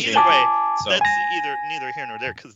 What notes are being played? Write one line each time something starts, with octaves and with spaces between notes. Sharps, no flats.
G#5 A5 D6
G#5 A#6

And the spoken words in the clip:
it. either way. So that's either neither here nor there because